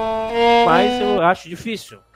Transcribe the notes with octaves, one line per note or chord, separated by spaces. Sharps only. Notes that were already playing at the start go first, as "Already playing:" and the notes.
Already playing: A3
A#3
B3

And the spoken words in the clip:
Mas eu acho difícil.